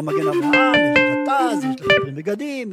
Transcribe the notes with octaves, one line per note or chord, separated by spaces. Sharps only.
G4
G4
F4
D4
C5
D5
C5
E4
D4
C4
G4
D5